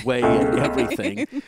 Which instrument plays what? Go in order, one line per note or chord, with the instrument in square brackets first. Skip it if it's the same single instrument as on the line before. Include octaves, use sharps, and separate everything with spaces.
[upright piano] C#2 B2 A3 C#4 G#4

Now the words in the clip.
way at everything,